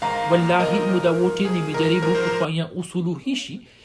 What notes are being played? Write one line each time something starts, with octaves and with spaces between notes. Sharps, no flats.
G#2 D#3 F5 A#5
A#2 F3
A#2 F3 A#4 D#5
A#4
G#2
F3
G#2 F3
G#2 F3 G#4
G#2 D#3 A#4
G#2 F3 A#4
C5
A#4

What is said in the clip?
Wallahi muda wote nimejaribu kufanya usuluhishi